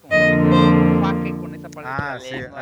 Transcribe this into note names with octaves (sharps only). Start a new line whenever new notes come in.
F2 D3 F3 A#3 D#5
C5